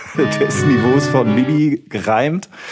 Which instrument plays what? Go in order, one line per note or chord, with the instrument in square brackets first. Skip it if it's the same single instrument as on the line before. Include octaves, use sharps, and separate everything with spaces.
[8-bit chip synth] D3 D6 A6 [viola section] G#3 D#4
[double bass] G2 C3 [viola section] F#4
[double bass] C3 D4
[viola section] G3 C#4